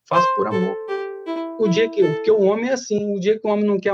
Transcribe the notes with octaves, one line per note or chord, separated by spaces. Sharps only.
C5
A4
G4
E4
E4
A4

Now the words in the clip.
Faço por amor. O dia que, porque o homem é assim, o dia que o homem não quer